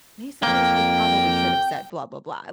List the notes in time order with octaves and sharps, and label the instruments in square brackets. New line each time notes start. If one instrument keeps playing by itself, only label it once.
[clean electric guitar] F2 A#3 [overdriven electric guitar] G5